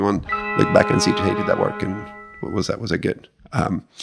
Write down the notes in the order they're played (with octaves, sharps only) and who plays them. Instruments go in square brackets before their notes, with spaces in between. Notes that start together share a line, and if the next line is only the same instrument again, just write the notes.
[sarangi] G#3 [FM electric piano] E6 B6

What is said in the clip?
want look back and see hey did that work and what was that was that good um,